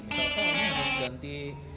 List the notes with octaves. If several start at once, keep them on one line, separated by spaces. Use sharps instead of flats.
D4
D4
C#4
C4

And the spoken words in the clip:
Misal kok ini harus ganti